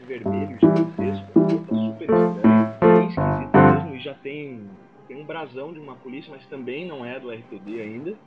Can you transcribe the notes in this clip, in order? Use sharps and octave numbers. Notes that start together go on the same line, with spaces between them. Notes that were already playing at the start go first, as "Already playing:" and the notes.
G2
E3 G3
G2
E3 G3
A2
F3 A3
A2
F3 A3
G1
G2 D3 F3 C4